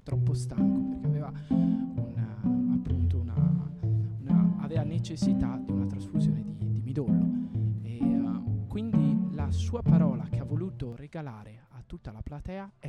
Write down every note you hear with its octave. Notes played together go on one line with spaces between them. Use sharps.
B2
G3 C4
D3
F3 A3 C4
A#2
F#3 B3
F2
D3 F3
A2
F3 G#3
A#2
G3 C4
G2
D#3 G#3
A2
F3 G#3 B3
A2
F#3 A#3 C#4
G#2
D#3 F#3 A3
F2
D3 F3 A3
A#2